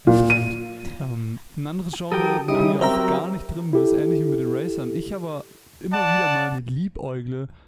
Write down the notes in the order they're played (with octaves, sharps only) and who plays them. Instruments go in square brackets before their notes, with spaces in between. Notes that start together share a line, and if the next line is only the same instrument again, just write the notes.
[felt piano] A#2
D#7
[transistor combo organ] F#3 D#6 [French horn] G4 [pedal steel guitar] A4 A#4 G5
[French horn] C#3 [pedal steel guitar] G3 [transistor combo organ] D#4 E4 D#6 [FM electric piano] G4
[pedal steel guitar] F#3 E6 [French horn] C4 [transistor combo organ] G4 A#4 [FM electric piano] C5 E5 A#5
[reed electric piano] E4 G4 A4
[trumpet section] D5 F#5 A5